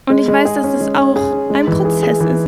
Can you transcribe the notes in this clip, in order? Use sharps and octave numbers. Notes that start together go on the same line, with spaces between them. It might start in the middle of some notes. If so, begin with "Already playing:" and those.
G#3
G#3
G#4
C#4
G#3
C#4
G#4
C#4
G#3
E3
G#4
G#4
E3